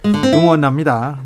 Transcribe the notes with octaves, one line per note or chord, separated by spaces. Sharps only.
G#3
D3
C4
E4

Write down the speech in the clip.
응원합니다.